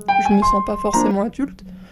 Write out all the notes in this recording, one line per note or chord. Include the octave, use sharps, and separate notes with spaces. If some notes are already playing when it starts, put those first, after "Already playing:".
Already playing: G#3
G5
G#5
C6
F3 A#3 D4 A#5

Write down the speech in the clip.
je me sens pas forcément adulte.